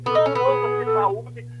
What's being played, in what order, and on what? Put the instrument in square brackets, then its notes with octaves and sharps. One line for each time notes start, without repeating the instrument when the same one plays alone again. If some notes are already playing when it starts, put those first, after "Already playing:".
[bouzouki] B3 [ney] A4
[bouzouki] D#4
C#4
B3
[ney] G#4
A4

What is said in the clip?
dos planos de saúde